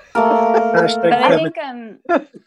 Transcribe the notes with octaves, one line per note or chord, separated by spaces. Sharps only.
A3 A#3 A#4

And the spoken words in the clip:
Hashtag but I think um,